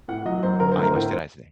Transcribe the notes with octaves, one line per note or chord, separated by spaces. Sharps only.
A2 F#5
F#3 D#5
F#2 C5
D3 A#4
C5
A3
A#4
A2 C5